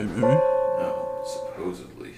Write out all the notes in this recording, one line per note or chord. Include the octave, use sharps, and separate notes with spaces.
C5 C#5 A5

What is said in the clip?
died. Maybe. No, supposedly